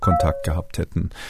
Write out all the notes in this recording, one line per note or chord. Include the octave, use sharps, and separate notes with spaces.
E6
F5
C#5